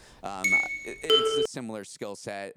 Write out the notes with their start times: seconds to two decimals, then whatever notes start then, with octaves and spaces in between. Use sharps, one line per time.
0.44 C#7
1.10 A4